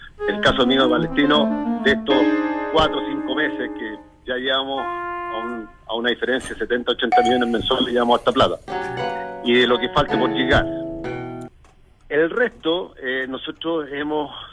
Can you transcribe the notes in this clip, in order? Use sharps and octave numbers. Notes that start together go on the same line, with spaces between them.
G#4
G#3
C4
B3
D#4
E3
C4
C5
A3
D4
A#3
A3
D4 D#4 G#4 C5
F4
F#5
F#3 C#4 G4
A#3 B4 C#5 F#5
F#3
C#3 E3 A3 B3
B2 G5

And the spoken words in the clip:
el caso mío de Palestino, de estos cuatro o cinco meses que ya llevamos a, un- a una diferencia de 70, 80 millones mensuales, llevamos a esta plata. Y de lo que falte por llegar. El resto, eh, nosotros hemos